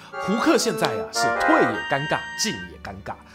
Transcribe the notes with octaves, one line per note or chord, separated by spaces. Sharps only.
G4 G#4 C#5 F6
A3 E6
A#3 F4 A#4 D5 F5
F4 G4 G#4 B4 C5 D#5
A#5 G6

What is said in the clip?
胡克现在呀、啊、是退也尴尬，进也尴尬。